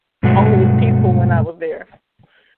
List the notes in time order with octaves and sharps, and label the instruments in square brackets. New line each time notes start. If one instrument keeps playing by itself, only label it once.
[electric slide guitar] G2 B2 F#3 G#3 A3 F#4